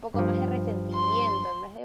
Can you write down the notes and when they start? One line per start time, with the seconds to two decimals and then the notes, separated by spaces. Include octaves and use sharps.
0.14 G2 F3
0.94 C6